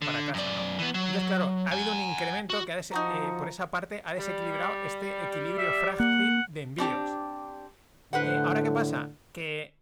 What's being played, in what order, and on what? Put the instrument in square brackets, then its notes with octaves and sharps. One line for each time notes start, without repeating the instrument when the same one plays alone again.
[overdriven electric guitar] D3
F#2 D5
E3 B3
F#3
F#5 G#5
F#4
[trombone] F3 [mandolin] D#4 F#4 D5 [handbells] A5 A#5
[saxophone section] G3
[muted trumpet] E5
[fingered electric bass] A#3 [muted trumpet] F#5
[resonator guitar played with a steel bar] C4 D4 G4
[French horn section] A2 D3 [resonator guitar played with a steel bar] B4 C5 F#5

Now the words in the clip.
para casa, ¿no? Entonces, claro, ha habido un incremento que ha eh, por esa parte ha desequilibrado este equilibrio frágil de envíos. Eh, Ahora, ¿qué pasa? Que